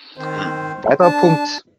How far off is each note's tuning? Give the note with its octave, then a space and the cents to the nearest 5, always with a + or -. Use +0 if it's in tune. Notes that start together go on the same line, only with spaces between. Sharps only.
D#3 -10 C4 +10 C5 -5
D4 +0 A5 -15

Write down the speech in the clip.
Mhm. Weiterer Punkt,